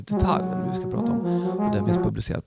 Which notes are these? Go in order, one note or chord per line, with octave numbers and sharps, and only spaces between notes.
G#3
F#3
G#3
A#3
F3
F#3
G#3
F3
F#3